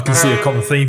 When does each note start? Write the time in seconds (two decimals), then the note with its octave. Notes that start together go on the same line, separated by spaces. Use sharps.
0.06 C3
0.14 E3
0.23 G#3